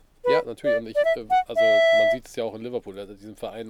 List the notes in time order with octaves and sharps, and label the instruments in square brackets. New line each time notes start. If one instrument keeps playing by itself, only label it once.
[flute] B4
D5
D5
E5
F#5
E5